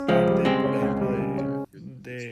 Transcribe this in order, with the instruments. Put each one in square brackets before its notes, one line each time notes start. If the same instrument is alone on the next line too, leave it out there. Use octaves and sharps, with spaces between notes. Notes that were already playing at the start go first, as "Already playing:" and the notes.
Already playing: [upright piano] C#4
[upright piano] C#2 [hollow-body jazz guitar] F3 G#3
[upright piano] G3
[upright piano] C#3 [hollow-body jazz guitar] G#3 C4
[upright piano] C#4
C#2
G3
C#3
C#4